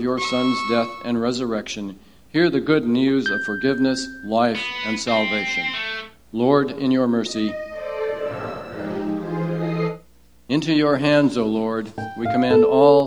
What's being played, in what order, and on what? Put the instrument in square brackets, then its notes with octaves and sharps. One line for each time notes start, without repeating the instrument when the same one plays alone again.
[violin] C#6 E6
[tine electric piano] G6
[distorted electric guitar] B3
C4
A3
[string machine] D#5
A4 C5 D5
E6
F3 G#3 D#4 G4
E3 F4 G#4 C5
E3 A4 D#5 D#6 C7
[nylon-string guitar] G5
F5
A4